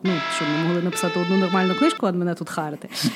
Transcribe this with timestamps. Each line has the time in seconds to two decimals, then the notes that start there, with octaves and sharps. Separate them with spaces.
0.06 F4 E5
0.93 A4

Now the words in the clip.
Ну що не могли написати одну нормальну книжку, а мене тут харити.